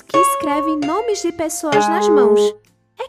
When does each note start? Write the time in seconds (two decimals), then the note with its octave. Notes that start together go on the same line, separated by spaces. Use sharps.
0.14 C#5
0.82 F5
1.72 G#3